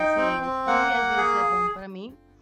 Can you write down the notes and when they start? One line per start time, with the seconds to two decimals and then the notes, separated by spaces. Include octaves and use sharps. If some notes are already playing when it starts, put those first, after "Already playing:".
Already playing: D#4 G5
0.17 C4
0.42 C4
0.67 A#3 F#5
0.92 A#3
1.17 G#4